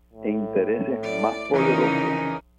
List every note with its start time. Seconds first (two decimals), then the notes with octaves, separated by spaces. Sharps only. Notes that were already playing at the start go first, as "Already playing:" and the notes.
0.13 A2
1.03 D5
1.53 F2 C#3 E3 D#4 A#4